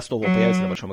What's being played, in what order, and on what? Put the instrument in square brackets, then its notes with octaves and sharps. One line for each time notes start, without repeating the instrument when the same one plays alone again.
[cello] F#3